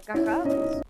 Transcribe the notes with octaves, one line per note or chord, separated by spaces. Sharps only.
C#4 E4 E5
C#4 D#4 D#5